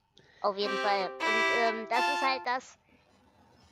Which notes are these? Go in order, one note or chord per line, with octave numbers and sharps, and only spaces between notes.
C4 G4
E4 G4
F4 A5